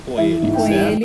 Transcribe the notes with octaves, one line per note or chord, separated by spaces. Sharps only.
E3 E5
G#2
G5
E3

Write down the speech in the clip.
com ele, com certo?